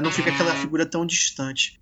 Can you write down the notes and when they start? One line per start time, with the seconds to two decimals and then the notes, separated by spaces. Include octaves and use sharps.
0.04 F#3
0.15 C3
0.26 C#3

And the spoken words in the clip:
Não fica aquela figura tão distante.